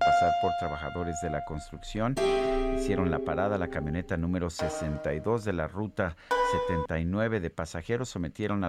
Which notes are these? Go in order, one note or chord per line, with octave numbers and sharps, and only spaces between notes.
F5
C4 G4 G#4 C#5 E5 G5
D#3
B4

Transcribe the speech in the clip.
pasar por trabajadores de la construcción. Hicieron la parada la camioneta número 62 de la ruta 79 de pasajeros, sometieron a